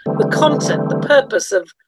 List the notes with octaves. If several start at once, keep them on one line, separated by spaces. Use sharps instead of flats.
D3 E3 G3 A3 C4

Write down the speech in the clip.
the content, the purpose of,